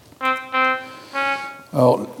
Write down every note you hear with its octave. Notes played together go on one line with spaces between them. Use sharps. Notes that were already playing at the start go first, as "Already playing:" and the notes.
C4
C4
C#4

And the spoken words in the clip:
Alors,